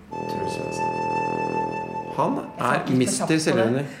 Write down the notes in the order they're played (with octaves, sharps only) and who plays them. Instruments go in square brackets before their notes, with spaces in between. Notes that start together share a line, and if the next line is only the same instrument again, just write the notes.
[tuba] E1 [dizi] A5